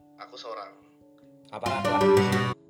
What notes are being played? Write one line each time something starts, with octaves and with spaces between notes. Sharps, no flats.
F4
D4
G3
B2
B2